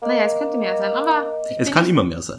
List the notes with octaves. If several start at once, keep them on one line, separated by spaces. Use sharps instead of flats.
A#3 D#5